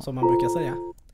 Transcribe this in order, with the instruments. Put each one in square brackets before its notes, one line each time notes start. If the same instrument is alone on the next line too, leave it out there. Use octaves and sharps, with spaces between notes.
[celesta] F4 A4 C5 A#5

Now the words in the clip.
Som man brukar säga.